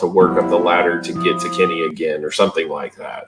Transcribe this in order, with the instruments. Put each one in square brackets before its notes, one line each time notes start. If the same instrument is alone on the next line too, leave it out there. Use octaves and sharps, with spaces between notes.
[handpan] F3 G3 B3 [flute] E4
[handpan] F3 E4 [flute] D#6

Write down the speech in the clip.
to work up the ladder to get to Kenny again or something like that.